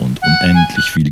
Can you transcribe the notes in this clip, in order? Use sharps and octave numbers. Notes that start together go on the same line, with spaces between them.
F#5
G#5
F#6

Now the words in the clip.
und unendlich viel